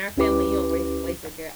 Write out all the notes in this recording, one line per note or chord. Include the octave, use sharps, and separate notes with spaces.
D2 C#4 E4 G4 B4 D6